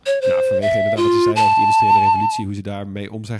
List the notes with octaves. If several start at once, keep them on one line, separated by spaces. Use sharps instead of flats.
C#5
C5
E5
F4
A5